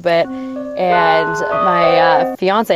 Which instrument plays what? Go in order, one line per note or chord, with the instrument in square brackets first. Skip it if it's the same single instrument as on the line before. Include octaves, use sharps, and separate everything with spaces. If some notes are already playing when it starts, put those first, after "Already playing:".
[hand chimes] C4
D5
G#4 A#4 E5 A5 C6 F#6
D5 E5 C#6 D#6 B6
C5 D#5 F#5 G5
C4